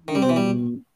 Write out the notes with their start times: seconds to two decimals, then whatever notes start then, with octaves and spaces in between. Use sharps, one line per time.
0.08 D#3
0.15 G3
0.22 C4
0.29 E3
0.36 G3